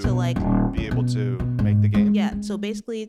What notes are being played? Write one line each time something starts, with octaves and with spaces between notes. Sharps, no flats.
B2
D#1
C#3
B2
B2
G#2
G#3
G#3